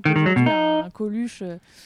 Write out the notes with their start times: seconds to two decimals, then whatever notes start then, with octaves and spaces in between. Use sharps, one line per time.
0.05 D#3
0.16 D#3
0.26 F#3
0.36 B2
0.46 D#4